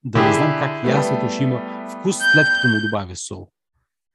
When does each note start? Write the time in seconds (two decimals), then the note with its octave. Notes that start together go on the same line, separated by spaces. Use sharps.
0.15 D3 E4 G4 G#4
0.84 G3 A3 B3
2.21 G6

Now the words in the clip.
да не знам как ястието ще има вкус след като му добавя сол.